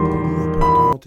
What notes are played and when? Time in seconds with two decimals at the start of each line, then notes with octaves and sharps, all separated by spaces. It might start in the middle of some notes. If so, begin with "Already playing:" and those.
Already playing: E2 D#3 G3 C6
0.61 B5